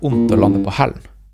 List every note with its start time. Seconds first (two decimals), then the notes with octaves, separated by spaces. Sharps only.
0.11 A#2
0.29 A2
0.42 F#2
0.48 G2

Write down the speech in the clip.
vondt å lande på hælen.